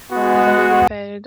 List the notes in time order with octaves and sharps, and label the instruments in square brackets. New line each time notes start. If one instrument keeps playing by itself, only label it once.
[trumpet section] G#3 B3 F#4